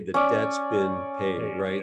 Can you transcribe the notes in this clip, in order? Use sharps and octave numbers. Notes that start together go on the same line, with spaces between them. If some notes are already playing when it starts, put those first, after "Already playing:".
C#4 D5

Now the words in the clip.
the debt's been paid, Paid, right?